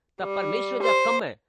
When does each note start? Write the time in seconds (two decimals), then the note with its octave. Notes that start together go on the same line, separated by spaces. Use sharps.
0.22 G3
0.83 C5